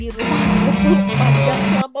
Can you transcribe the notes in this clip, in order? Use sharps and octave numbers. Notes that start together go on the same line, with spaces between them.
F3 G#3 A3 F4 A#4
G3
C#3 A3
G#4 B4 C#5
F#3 G3 A3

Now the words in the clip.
di rumah 24 jam selama